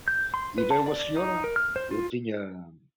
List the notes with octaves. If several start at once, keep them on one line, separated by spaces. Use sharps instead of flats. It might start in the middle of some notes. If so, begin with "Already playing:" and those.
G6
C6
B4
A5
D5
D#4
A#4
F6
C5
F4